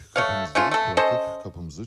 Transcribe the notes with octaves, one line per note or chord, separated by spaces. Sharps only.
A3 C#5 F5
A3 C#4 F4
A3 A4
C#4 A4 C5 D#5